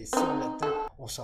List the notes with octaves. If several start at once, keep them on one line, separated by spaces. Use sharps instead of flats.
C4 D#4
A4